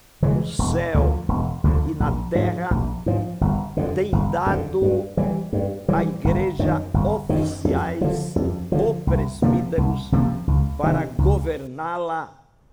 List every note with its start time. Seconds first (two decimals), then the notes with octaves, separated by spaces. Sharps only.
0.22 C#3 E3 G#3
0.59 E1
0.94 D2 D3 F3
1.28 E1
1.64 D2 D3 F3
2.00 A#1
2.35 G#2 F3
2.71 A#1
3.06 G#2 F3
3.41 G1
3.77 F2 D3
4.12 G1
4.46 F2 D3
4.82 G2
5.17 E3 G3
5.53 G2
5.88 E3 G3
6.24 G1
6.59 F#2 D#3
6.94 G1
7.29 F#2 D#3
7.65 F2
8.01 D3 F3
8.36 F2
8.72 D3 F3
9.07 C2
9.42 C3 F3 A#3
9.77 C2
10.12 C3 F3 A#3
10.47 C#2
10.83 C3 D#3
11.18 C#2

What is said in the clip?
no céu e na terra, tem dado à igreja oficiais ou presbíteros para governá-la